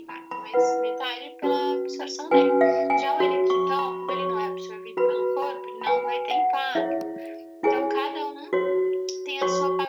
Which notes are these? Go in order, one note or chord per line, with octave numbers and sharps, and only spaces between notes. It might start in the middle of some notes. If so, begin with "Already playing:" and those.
Already playing: E4
B5
B5
E4 B4 F#5
C#4 F#4 B4
C#4 F#4 B4 G#5
E5
G#5
F#4 C#5
C#6
B5
F#4 C#5 C#6
F#4 B4 B5
B5
B5
F#4 B4 G#5
F#5
E4 G#4 C#5 E5
E4 G#4 C#5 G#5
F#4 C#5
F#4 C#5 C#6